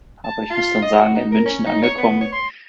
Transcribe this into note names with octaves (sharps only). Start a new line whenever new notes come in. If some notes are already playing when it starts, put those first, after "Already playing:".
A5
F4
D#5
F#4
D#4
A#4
C#4
D#4
C#5
B3
C#5
C6